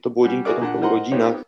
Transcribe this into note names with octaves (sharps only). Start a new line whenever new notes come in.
G3 C#4 F#5
E4 F#4 G#4 A#4 D5 D6
A#2 D4 F#5
A#4 C5 D#5 F#5 A#5 C6
B3 C4 D#4 F4 G4 C#5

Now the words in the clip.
to było dzień po Tomka urodzinach